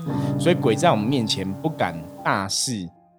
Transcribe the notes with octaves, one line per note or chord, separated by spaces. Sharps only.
G2 A#2 C#3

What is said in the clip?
嗯所以鬼在我们面前不敢大肆，